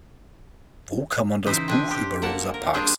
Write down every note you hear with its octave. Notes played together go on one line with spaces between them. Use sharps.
C#3 E3 D#4 E4 B4 C5
C4 D4 B4 G#5
C4 G4
A#3 A#4 F#5 A5
A#4
G3 C4 D4 F4 G#4 C5